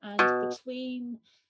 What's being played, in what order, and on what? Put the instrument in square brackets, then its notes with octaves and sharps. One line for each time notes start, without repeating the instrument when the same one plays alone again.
[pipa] B2